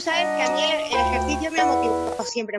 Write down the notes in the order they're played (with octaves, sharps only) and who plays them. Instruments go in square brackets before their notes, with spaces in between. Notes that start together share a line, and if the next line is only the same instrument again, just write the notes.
[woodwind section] G3 F#5 A#5 [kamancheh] D4 D#5
[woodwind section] D2 [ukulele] F4 C5 B5 [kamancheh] G5
[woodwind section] E2 E4 [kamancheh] B4 [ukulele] D5 F#5